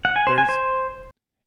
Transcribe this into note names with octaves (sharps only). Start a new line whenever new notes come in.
F#5
G#5
C5
G#5
C5